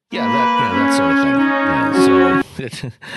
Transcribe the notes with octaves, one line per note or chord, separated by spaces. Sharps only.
A#3 B4
C#4
C#4 D#4
C#4 F#4